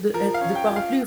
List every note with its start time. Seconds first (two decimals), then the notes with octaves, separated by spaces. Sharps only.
0.14 F3 A#4
0.34 F5
0.41 C#4
0.55 G5
0.69 F3
0.76 F5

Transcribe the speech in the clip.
de, de paraplu